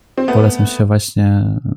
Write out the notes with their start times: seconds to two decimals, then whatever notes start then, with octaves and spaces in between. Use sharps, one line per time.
0.18 C4
0.28 A3 B3